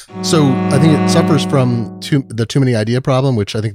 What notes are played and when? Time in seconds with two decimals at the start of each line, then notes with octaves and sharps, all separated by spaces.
0.13 G#2 F#3